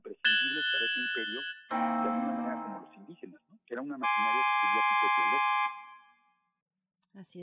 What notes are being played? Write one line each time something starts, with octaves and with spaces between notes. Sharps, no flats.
F#6 G#6 A6 E7 F#7 G7
D#3 E3 A#3 C4
G#5 C6 D6